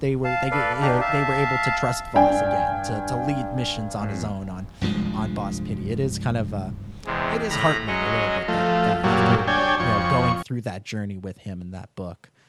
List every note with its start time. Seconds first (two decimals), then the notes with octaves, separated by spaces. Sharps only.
0.24 F5 A5
0.51 A4 B4 D5 F5
0.82 D4 D#4 G4
1.01 E5 F5 A5
2.16 G2 D5 G5 G#5
4.81 C2 G2 F3 G#3
7.06 E2 C3 G#3
7.50 A2 A#5 B5
7.87 F#3 G#3 C#4 C#5 D#5
8.48 F3 A3
9.04 F#2 A#2 F#3 G3
9.48 D4 C#5 G5 G#5
9.80 F2 C#6